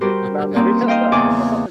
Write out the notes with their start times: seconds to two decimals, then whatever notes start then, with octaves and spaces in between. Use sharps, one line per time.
0.01 G3 F#4 G4 A#4 C5
0.56 A#3 C4 C#4 D#4
0.88 D#4 C5 D#5 F5 G5
1.12 E2 C#3 D#4 D5 G#5 D6